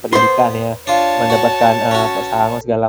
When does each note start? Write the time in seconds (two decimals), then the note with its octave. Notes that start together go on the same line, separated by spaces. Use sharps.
0.13 B3 C5 C6
0.87 D4 F4 C#5 A5
1.30 F#4 F#5
1.91 C#4 F#4